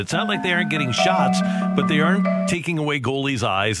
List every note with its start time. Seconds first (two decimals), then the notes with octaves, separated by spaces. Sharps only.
0.13 G#3
0.34 C4
0.55 G#3
0.77 F3
0.98 F#3 E5 F#5
1.19 F#3
1.41 A3
1.62 F#3
1.82 F#3
2.05 F#3
2.25 F#3 D5 E5